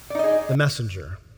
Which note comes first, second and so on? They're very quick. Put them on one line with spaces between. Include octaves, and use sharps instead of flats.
D5 D#4 D#5 G#4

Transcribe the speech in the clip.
the messenger,